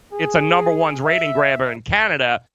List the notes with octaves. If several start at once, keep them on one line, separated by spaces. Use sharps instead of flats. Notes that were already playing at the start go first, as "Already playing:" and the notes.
G#4
E5